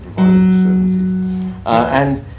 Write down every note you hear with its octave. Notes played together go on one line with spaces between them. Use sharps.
F#3
E3